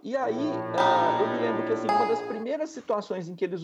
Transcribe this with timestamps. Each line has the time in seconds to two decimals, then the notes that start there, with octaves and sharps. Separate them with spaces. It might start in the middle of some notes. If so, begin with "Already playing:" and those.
0.22 A#1 A2
0.78 G3 D#4
1.89 G#4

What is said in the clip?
E aí uh, eu me lembro que assim uma das primeiras situações em que eles